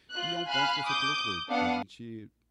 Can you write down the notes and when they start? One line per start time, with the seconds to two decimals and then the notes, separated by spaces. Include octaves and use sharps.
0.11 F4 F#6
0.50 F5 G#5 B5 F6 F#6
0.86 D6 D#6 G6
1.48 B3 D4 F5 F#5 D#6